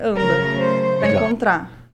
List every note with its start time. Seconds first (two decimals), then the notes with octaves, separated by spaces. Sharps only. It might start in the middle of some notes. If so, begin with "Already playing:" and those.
0.17 C#3 F#3 A3 A#4
0.60 C5
1.01 C#5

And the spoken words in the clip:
anda para encontrar.